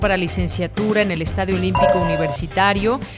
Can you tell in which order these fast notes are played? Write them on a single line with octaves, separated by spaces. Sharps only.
B5 F5 D5